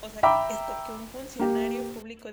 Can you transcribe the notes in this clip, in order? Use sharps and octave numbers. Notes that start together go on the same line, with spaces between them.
E5 G5 A#5 B5 D6 E6
A#3 G4